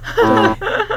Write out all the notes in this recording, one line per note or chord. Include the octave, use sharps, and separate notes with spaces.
A2